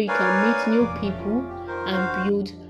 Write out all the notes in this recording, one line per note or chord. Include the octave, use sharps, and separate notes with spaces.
A#4 B4 C#5 D5 F5 G#5
D6
A3 C#4
G4
D#3 A#4 C5
F#4 C5 F5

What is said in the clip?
you can meet new people and build